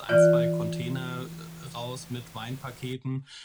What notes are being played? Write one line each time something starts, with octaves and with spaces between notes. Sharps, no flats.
E3 F4 D5 F#6